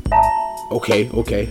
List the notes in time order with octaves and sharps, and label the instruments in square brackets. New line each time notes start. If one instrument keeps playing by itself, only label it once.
[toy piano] E5 A5 A#5